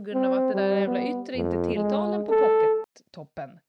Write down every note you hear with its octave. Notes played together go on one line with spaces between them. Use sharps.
C4
G3
B3
F2
G#3
A4